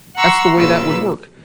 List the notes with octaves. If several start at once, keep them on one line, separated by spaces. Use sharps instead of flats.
F#5 A#5 C6 C#6 E6
A#2 C#3 B4 E6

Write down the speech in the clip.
That's the way that would work.